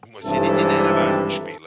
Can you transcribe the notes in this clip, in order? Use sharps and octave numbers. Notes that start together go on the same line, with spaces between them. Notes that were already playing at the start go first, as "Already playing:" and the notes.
G#1 G2 C3 E3 A4